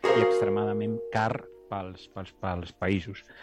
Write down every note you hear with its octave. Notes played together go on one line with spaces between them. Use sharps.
F#4 G#4 A#4 C5 F5